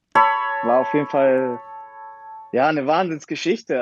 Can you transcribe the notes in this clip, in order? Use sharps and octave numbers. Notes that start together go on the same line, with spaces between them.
A4 C#5 B5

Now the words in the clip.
war auf jeden Fall ja eine Wahnsinnsgeschichte.